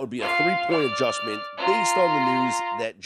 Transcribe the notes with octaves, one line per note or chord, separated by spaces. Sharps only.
F4 F5
D5 F6
F4 A#5